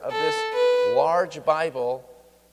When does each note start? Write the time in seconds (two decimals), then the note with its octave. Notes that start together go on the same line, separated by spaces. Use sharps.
0.12 A4
0.53 B4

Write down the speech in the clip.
of this large Bible